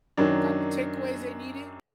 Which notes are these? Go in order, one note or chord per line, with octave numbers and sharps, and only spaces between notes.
F#2 D#3 F#3 D4